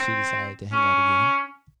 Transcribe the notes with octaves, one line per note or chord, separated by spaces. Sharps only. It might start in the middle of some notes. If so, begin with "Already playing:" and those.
Already playing: C4
C#4